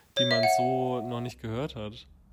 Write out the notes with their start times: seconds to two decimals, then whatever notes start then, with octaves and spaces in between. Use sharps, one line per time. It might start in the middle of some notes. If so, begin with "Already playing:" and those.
0.17 C#5
0.31 E5
0.43 F#5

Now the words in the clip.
die man so noch nicht gehört hat.